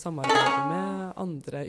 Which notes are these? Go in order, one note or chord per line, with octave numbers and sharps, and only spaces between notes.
C#4
A4
G#4
A#3
C#4